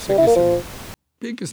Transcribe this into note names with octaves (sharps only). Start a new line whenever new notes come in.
G3
E4
A#3
F3